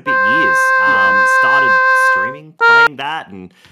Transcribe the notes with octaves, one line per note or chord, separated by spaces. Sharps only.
C5
A#4